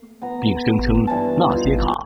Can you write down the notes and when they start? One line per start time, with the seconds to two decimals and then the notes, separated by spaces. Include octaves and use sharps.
0.22 B3 A#5
1.07 G2 E3 B4 A5
1.50 D#4 F4